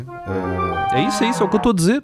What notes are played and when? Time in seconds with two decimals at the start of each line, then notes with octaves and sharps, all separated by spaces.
0.07 F4
0.27 F#2
0.44 G4
0.59 D6
0.71 G5
0.94 G#3
1.18 F#3
1.34 E3
1.51 C2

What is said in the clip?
Uh... É isso, é isso, é o que eu estou a dizer.